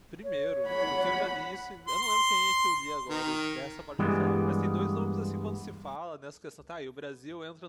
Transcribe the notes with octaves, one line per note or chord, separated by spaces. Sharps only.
C#5
F#5 B5
C6
C6
D#3
G2 E3 G3 G#3 A#3 B3